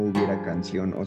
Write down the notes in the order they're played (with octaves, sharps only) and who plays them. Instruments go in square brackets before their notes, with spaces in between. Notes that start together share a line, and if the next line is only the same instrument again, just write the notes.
[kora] G2 F3 G#4